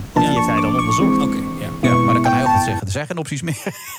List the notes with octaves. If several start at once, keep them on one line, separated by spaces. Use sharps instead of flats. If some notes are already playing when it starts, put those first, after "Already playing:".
F3 A#3 D4 A5
C#6
D6
C#6
E3 G#3 C4
B2 G#3 B3 E4 C#6
G5
A5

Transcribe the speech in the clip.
Want Ja. die heeft hij dan onderzocht. Oké, ja. Ja, maar dan kan hij heel goed zeggen, er zijn geen opties meer.